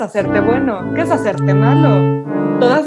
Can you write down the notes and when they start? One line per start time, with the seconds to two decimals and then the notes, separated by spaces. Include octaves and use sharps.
0.19 C2 G2 D4
0.78 A1 C3 A3 C#4 B4
1.33 C#3 A4
2.26 D3 D#3 F3 G3 G#3 A#3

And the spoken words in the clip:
hacerte bueno? ¿Qué es hacerte malo? Todas